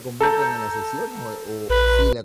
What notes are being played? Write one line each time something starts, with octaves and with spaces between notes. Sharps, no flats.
A4 A#5 G6
A#1 B4